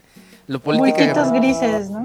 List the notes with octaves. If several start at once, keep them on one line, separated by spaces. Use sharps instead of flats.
D#3
E3
E3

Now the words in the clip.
Lo grises, ¿no?